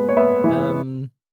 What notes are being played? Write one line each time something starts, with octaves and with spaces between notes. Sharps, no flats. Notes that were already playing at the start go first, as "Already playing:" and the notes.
Already playing: G#3 B3 B4
C#5
B3 E5
E3